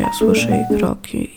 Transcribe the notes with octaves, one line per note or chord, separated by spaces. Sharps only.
A#5
A3
A#2
F#5
G#3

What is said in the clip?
ja słyszę jej kroki,